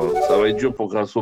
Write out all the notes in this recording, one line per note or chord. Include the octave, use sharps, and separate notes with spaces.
F#4
A4
F#5
D5
G#4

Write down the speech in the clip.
Hein. Ça va être dur pour Grasso.